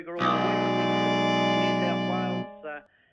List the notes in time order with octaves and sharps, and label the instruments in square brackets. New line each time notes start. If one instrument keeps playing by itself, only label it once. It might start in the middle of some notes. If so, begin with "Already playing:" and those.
[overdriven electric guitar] B1 [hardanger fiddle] G#3 D5